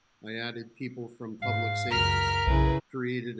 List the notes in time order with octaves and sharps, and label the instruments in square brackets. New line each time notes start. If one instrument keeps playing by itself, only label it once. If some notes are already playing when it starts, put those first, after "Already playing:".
[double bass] G#2 [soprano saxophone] F5
[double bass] C#2 F#2 [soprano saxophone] A#4 [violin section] F6 B6
[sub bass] B1 [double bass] C#3 E4 [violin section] G#4 B4